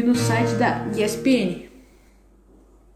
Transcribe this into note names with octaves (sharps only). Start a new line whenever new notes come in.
A#2 D#3